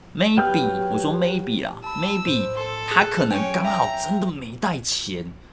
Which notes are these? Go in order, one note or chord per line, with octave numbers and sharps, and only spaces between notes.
F#3 G4 B4 G5 F6 G6
A5 B5 E6
A2 C5
A4 C6
G#4 F#6
F#3 C#4 C#5 G5 G#5
E5 G5 A#5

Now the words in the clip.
Maybe 我说 maybe 啦，maybe 他可能刚好真的没带钱，